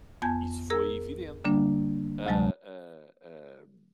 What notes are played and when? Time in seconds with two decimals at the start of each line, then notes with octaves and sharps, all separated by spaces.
0.22 F2 B3 G#5 A5 G6 G#6
0.70 G#4 A#4 A#5 E6
1.44 D3 G3 A#3 D4
2.26 D2 C3 F#3 G#3 A5